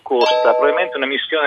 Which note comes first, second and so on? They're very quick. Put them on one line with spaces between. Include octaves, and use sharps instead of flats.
D#5 A5 B4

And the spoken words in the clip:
costa. Probabilmente una missione